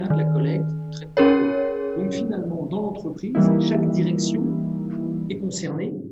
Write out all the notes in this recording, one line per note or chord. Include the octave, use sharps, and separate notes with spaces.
D#3
C#4 G#4 A#4 C#5
E3 G3 A#3 D#4 E4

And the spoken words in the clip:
a de la collecte, du traitement de données. Donc finalement, dans l'entreprise, chaque direction est concernée